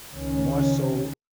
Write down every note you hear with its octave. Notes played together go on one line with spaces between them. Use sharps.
C#2 D#3 C#4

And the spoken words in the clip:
more so